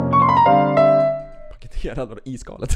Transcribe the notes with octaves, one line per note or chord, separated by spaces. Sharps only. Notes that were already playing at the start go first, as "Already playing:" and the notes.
Already playing: F2 C3 F3 A#3 C#4
C#6
C6
B5
A#5
D3 G3 C4 F5
E5